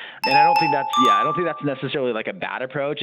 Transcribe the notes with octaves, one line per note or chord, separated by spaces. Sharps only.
A5
G#5
A5
D6
D6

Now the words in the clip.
And I don't think that's yeah, I don't think that's necessarily like a bad approach.